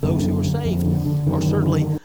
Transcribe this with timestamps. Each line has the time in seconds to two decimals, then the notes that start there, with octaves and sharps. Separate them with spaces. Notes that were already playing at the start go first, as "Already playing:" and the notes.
0.03 F#2 D3
0.24 D3
0.45 D3
0.65 F2
0.86 D3
1.06 D3
1.26 F#2 D#3
1.47 D3
1.68 D3